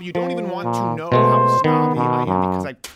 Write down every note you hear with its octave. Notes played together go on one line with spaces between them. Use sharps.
F3
A#2
B2 G#3 A3 C5
D#3 B3
B2
F#2